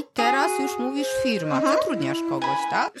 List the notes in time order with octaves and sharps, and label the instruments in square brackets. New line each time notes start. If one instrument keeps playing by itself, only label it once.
[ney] F#4 [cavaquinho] G#4
[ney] C5
D#5
E4
[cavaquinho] G#5 B5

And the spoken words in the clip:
i teraz już mówisz firma. Mhm. Zatrudniasz kogoś, tak?